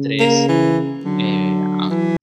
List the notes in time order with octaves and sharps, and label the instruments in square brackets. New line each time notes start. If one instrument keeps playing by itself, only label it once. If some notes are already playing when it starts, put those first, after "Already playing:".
Already playing: [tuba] C#3
[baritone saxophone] A#3
E3
[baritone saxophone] D3 [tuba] F#3
[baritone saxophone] E3